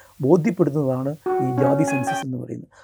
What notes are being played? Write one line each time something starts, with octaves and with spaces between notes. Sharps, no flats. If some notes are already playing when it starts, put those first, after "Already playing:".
F#4
C#4
G#5
G5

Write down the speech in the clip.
ബോധ്യപ്പെടുത്തുന്നതാണ് ഈ ജാതി സെൻസസ് എന്ന് പറയുന്നത്.